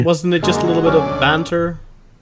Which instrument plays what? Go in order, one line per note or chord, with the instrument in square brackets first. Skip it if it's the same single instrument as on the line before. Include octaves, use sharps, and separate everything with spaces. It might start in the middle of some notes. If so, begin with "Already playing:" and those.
[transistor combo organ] F#2 D3 A#3 [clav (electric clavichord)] G#3
[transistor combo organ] F#3
[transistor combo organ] D2 D5 [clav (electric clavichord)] C#4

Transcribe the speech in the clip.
Wasn't it just a little bit of banter?